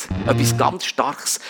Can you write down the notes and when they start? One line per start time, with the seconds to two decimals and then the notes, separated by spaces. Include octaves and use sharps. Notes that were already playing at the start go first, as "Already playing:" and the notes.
0.11 F#2
0.18 G2
0.25 A#2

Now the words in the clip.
Etwas ganz Starkes.